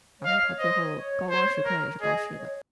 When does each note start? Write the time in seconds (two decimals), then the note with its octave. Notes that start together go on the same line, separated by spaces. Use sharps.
0.19 C#5
0.25 D#5 F5
0.41 C#5
0.59 C5 D#5
0.77 C#5
0.95 C#5
1.30 C5
1.65 A#4
2.01 G#4 D#5
2.36 C#5